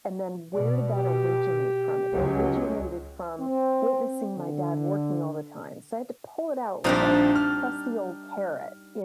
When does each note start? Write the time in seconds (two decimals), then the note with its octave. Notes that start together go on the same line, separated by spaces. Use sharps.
0.53 B2 D5
0.95 G4
2.13 C#2 F#3
3.39 C4
4.37 D3
6.84 A#1 F3 G3 C4 D4 D#4
7.36 F6